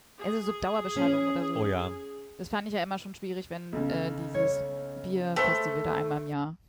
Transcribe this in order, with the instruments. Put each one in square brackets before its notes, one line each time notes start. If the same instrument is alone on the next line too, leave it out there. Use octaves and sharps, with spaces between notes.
[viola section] G#4
[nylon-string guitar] C#4
[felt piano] B1 C#3
[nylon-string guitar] C#5
[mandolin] A3 [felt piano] A4 B4 C5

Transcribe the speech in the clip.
Also so Dauerbeschallung oder so. oh ja. Das fand ich ja immer schon schwierig, wenn äh, dieses Bierfestival da einmal im Jahr